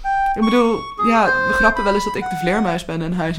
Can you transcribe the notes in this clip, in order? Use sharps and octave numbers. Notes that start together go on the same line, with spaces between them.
G5
C#6
C#6
G#4
C5
B5
F#5